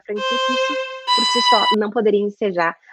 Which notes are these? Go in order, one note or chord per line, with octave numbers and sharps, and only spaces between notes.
C5
B5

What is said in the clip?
franquia, que isso por si só não poderia ensejar